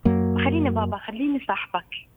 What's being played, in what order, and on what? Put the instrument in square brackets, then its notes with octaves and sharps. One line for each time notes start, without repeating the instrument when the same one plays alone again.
[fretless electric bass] F#2 F#3 A#3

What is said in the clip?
خليني بابا خليني صاحبك.